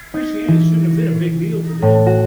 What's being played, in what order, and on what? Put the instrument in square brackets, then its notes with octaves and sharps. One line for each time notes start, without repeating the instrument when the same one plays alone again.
[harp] D#4
E3
A2
F#4